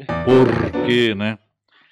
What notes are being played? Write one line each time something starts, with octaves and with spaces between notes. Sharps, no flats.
E2 D5 D6
D3 F#3 B3 D4
E2
D3 F#3 B3 D4